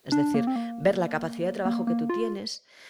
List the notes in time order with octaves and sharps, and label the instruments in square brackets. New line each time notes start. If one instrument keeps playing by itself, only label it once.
[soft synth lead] D4
A#3
C4
A#3
A#3
A#3
F4